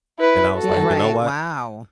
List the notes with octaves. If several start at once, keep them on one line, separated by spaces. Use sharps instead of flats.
E4 B4
F#4 A4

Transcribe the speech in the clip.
And I was Yeah. like, right. you know what, Wow.